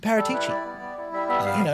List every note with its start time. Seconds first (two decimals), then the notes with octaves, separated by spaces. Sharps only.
0.17 G3 A4
0.33 E4 B4
0.49 G3 D5
0.65 B3
0.81 G3
0.98 E4
1.13 G3 E5
1.29 B3 E5
1.45 G3 F5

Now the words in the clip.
Paratici? yeah, you know,